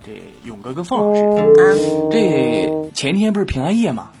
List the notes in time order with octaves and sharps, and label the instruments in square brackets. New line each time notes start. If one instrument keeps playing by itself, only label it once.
[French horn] G#3
[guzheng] F2 D3
[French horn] D#3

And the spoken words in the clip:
这勇哥跟凤老师啊。这前天不是平安夜吗？